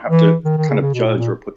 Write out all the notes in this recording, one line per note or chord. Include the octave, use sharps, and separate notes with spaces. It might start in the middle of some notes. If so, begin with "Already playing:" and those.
E3
D#3
D#3
C#3
C#3
B2
A#2
A#2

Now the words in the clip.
have to kind of judge or put